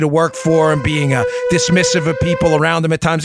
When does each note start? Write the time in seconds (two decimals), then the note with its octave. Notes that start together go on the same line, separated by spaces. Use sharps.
0.25 C5
0.69 B4
1.12 B4
1.99 C5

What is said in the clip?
to work for and being uh, dismissive of people around him at times.